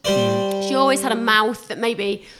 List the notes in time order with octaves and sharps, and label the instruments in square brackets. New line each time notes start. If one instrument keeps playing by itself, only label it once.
[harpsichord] G3 C5 D5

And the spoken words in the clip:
Mm. She always had a mouth that maybe